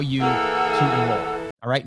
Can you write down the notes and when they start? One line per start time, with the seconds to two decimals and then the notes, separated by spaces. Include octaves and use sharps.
0.20 E3 A#3 G#4 A4 F#5 E6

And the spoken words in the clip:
you to enroll. All right.